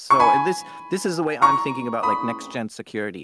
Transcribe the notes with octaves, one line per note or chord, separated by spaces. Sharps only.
C#6
G#5 B5
A#5 C#6
B5 D#6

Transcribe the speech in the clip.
So this this is the way I'm thinking about like next gen security.